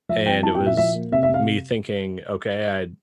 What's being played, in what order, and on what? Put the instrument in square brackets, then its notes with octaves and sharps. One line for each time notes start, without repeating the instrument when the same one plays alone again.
[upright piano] F3 E5
C4 G5
E4 A5
G5
A#2
E5
F3 E5
A#3
C3 E5
E5
C3 F5